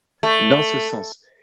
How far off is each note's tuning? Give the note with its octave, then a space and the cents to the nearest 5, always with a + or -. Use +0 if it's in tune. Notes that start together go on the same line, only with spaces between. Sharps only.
A3 +5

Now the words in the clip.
dans ce sens.